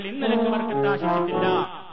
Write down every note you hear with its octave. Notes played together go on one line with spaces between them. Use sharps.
A3 A#3
C#3 G#4
F3 E4
A#2 E3 F#3 D4 F#4 A4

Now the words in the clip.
ഇന്നലക്ക് വർക്കത്താശിച്ചിട്ടില്ല.